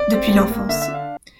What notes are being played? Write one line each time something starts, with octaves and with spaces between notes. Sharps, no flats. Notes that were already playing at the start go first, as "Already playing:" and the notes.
Already playing: D5
C4
A2
A#3
D3 E5
E5
D4
F5